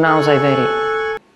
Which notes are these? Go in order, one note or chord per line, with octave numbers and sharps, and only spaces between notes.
A4 G#5 C#6 F#6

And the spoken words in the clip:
naozaj verí.